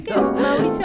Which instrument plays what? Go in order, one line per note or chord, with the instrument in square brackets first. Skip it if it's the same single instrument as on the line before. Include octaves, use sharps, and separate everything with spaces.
[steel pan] G#3 A#3 B3 C#4 F#4 G4
G#3
D#3 A3 C4 F4 A4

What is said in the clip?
que Mauricio